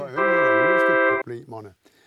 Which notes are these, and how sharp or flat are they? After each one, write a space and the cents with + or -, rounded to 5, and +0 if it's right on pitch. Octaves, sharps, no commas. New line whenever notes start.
E4 +0 G4 +0 C5 +0